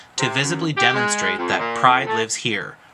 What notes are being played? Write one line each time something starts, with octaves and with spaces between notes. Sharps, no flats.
C3
F#2
G4
G#3
F2
A#2
F2
A3